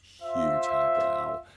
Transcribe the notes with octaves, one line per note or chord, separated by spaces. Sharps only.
F4 C5 E5